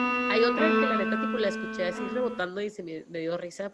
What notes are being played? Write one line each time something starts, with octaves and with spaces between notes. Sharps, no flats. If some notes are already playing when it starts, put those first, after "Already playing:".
Already playing: B3
A3
A3
B3